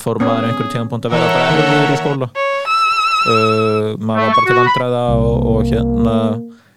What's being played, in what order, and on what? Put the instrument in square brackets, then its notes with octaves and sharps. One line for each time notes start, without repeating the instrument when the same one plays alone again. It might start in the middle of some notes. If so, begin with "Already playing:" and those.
[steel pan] B3 C#4 [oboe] G#4
[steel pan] E3 [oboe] A4 [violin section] A#4 C#5 E5 [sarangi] F#5
[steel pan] D#3 A#3
[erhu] C#5
E6
[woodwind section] A3
C#6
F#4
B5
[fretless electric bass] C2 [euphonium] A#3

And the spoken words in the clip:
fór maður einhverju tíðanbúnd að verða bara erfuður í skóla. Uh, maður var bara til vandræða og, og hérna